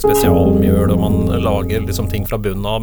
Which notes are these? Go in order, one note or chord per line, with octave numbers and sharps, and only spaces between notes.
C#3 G#4
F2
G3
F2
F2
F2